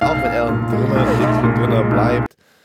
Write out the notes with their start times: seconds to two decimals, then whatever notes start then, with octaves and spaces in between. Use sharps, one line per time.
0.01 B1 F5
0.25 B1
0.48 A#2
0.73 G#3
0.96 B1
1.19 B1
1.43 A#2
1.67 G#3
1.91 B1